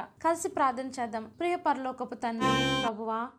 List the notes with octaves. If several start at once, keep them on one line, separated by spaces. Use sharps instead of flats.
C#2 C4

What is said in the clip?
కలిసి ప్రార్థన చేద్దాం. ప్రియ పరలోకపు తండ్రి ప్రభువా